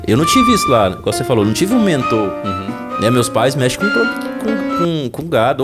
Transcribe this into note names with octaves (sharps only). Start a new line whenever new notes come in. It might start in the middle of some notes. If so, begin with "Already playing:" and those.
Already playing: F4
D6
F4
D#4
D4
D4 D#6
D4
E6
B3
C4 D#6
C#4
D4
D4
C#4 F6
B3
C4
C#4
E6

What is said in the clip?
Eu não tive isso lá, como você falou, não tive um mentor. Uhum. Né? Meus pais mexem com, produto, com, com, com gado.